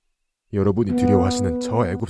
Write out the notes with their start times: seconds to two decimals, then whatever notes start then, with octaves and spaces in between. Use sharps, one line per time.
0.89 B3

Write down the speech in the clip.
여러분이 두려워하시는 저 애굽